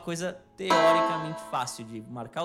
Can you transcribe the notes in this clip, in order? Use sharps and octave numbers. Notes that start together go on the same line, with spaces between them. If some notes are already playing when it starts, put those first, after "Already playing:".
A3 C4 E4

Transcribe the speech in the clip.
coisa teoricamente fácil de marcar